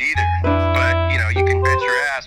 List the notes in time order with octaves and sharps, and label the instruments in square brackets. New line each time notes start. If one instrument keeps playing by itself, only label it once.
[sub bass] F2 [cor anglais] G#5
[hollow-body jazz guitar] D4 B4 [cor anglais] E4
[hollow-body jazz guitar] G4
[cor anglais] C5
B4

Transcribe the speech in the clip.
either. But you know, you can bet your ass